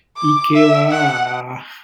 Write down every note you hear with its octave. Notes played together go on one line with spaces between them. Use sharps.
D6
E5
F#5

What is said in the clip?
y que va a,